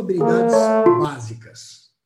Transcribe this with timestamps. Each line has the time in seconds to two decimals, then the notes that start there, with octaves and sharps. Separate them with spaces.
0.21 A#3 G#4
0.53 A3 C#5
0.86 F4